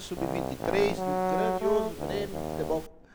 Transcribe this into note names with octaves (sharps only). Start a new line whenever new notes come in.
C2
A1
F#3
A3
D2
D#2